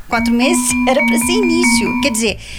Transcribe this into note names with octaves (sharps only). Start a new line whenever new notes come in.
A#3
B3
B3
A#3
B3
B3
A#3
B3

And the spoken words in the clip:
Quatro meses era para ser início. Quer dizer,